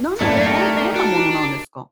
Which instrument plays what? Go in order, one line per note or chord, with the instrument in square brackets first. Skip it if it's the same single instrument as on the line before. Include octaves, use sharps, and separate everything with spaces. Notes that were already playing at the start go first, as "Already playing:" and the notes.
[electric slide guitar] F#2 A2 A#3 [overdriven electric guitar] A3 [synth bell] D5 G#6
[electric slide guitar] D#4 G4 A#4
[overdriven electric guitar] D4 [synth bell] F#4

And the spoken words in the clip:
なんそれがねなどんなものなんですか？